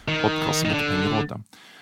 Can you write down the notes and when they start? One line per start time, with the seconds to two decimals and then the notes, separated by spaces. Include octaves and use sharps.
0.08 D#3
0.65 D#3
0.74 D3